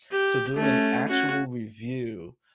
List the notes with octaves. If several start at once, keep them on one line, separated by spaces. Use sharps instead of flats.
G4
A3 C#4
C#4 F#4